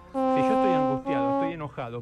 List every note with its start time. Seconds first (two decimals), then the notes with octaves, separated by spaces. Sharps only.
0.16 C4
1.06 C#4